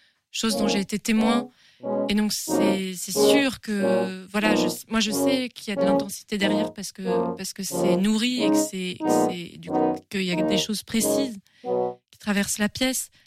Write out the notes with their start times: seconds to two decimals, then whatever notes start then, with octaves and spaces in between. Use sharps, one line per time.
0.51 F2 D#3 A#3 C#4
1.16 C#3 G#3 B3
1.81 B2 G#3 C#4
2.47 F2 C#3 F#3 A#3 D#4
3.13 D#2 C#3 G#3 C#4
3.79 A#2 F#3 C#4
4.43 A#2 F3 B3 D#4
5.09 F#2 C#3 F#3 C#4
5.75 C#3 F3 A#3 C#4
6.39 G#2 F3 A#3 D#4
7.06 F#2 F3 A#3
7.70 D#2 C#3 F3
8.36 C#3 G#3 D#4
9.01 A#2 F3 G#3 B3 D#4
9.67 F#2 D#3 F#3 B3 D#4
10.33 D#2 D#3 A#3 D#4
10.98 F#2 C#3 G#3 D#4
11.64 B2 F#3 B3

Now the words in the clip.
choses dont j'ai été témoin. Et donc c'est c'est sûr que voilà, je moi je sais qu'il y a de l'intensité derrière parce que parce que c'est nourri et que c'est que c'est du coup qu'il y a des choses précises qui traversent la pièce,